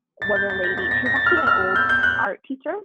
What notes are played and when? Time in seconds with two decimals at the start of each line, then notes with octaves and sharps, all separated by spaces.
0.22 A6
0.36 G6
0.50 A6
0.64 A#6
0.78 A6
0.91 A#6
1.06 A#6
1.16 A6
1.26 F6
1.37 E6
1.47 F6
1.76 G6
1.89 G6
2.03 F#6